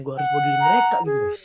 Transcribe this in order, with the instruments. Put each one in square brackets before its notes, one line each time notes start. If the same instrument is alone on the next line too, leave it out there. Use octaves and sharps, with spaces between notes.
[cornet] F#5
[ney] A#5
G#4